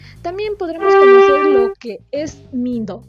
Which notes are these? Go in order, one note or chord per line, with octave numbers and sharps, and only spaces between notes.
G4